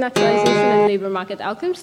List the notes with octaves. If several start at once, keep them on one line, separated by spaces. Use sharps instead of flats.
G#3
G#3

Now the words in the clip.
naturalization and labor market outcomes.